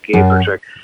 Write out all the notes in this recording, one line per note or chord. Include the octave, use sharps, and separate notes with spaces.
F#2